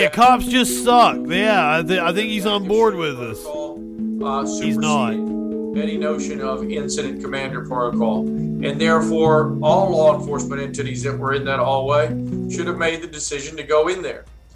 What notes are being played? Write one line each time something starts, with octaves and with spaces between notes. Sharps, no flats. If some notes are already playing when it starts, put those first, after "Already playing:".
B3
B3
F#4
D#4
B3
B3
F#4
D#4
B4
B3
G#4
E4
B4
B3
G#4
E4
A3
A3
G#4
D#4
A3
A3
G#4
D#4
A4
G#3
F#4
C#4
A4
G#3
F#4
C#4
F#4
D#3
C#4
A3
F#4
D#3
C#4
A3
E4
C#3
B3
F#3
E4
C#3
B3
F#3
B2
B2
B3
F#3
B2
B2
B3
F#3
G#4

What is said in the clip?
Yeah, cops just suck. Yeah, I, th- I think he's on board with us. uh, He's not. any notion of incident commander protocol. And therefore, all law enforcement entities that were in that hallway should have made the decision to go in there.